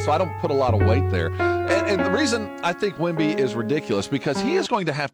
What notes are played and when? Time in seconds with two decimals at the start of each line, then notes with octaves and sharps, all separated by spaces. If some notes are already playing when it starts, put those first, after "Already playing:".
Already playing: G2 G#4 A4
0.44 A2
0.56 G#2
0.69 G2
0.80 F#2 F#4
1.39 F4
1.69 E4
1.99 C#4
3.17 G#3
4.35 G3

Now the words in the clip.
So I don't put a lot of weight there. And, and the reason I think Wemby is ridiculous because he is going to have